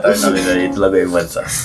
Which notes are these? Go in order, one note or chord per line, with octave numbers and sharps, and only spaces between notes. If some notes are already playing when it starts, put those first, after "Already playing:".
D#2 F3 C#4